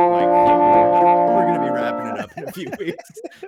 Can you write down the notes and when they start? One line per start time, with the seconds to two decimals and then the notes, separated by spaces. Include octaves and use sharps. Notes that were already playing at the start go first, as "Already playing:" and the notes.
Already playing: F3
0.20 D4
0.47 D4
0.73 F3
1.01 F3
1.27 A#3
1.54 E5
1.81 E5